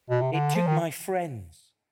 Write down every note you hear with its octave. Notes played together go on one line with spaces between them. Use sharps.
B2
C3
D3
F3
D#3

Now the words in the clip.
it took my friends